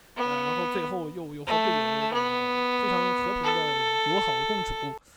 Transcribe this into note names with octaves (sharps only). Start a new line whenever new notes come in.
B3
A3
B3
A4